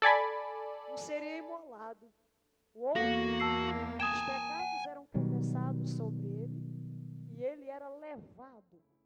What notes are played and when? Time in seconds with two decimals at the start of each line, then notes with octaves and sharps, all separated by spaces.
0.02 A4 D5 G#5 B5
2.96 E2 A#3 F#4 A4 F5 A#6
3.40 A5 E6 C7
4.00 G5 G#5 D#6 G#6 E7
4.59 F#5
5.14 B2 D#3 F#3 G3